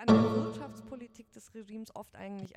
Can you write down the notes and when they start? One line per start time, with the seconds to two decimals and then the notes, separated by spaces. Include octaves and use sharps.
0.08 A2 A3 A4 C#5 E5 D6